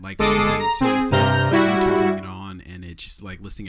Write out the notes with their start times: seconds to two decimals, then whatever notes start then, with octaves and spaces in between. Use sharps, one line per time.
0.19 G1 G#3 A4 D6 D#6 C7
0.60 A#5
0.80 C4 G#4
1.11 G2 C3 A#5 F6 G6
1.51 G3 E4 F#4